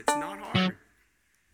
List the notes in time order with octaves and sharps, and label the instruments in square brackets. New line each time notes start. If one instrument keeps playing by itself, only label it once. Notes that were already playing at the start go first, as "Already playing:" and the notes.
[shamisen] D4
[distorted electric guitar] F#3